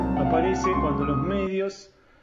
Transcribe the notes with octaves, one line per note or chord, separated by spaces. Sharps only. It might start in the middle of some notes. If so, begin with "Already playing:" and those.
Already playing: C2 A#2 F#3 C4 D#4 A5
F#5
F5
F#5
A5
C#6
C#2 C#3 F#3 C6
D#6
D#6